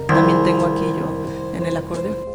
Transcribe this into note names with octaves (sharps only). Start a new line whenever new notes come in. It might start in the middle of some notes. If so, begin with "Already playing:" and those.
C2 D#3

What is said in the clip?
También tengo aquí yo en el acordeón.